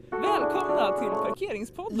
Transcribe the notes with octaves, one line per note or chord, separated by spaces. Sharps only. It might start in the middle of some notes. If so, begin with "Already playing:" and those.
F#4 A4
E4 G#4
D4 F#4
E4 G#4
D4 F#4
D4
C#4
G#3
A3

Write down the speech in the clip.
Välkomna till Parkeringspodden!